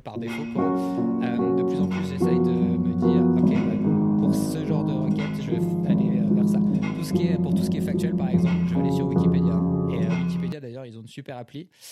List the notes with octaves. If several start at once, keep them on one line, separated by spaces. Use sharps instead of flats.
A#2
F#3 C#4 F#4 A#4
A#2
F#3 C#4 F#4 A#4
F#2
F3 B3 F#4 A#4
F#2
F3 B3 F#4 A#4
G#1
G#2 D#3
G#1
G#2 D#3
G#1
G#2 F3
G#1
G#2 F3
G#1
F#2 F3
G#1
F#2 F3
F2
C#3 F#3
F2
C#3 F#3
F2